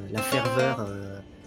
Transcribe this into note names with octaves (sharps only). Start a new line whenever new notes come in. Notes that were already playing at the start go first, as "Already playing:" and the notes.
C4
C#4
C4
A#3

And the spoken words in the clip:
la ferveur euh,